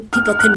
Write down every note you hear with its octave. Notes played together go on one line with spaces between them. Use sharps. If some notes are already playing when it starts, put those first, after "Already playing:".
F6
F#6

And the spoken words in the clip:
people can